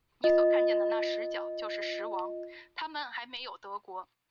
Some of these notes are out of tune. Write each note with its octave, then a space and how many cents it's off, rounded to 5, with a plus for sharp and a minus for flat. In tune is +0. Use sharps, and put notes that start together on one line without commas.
F4 +0 D#5 +0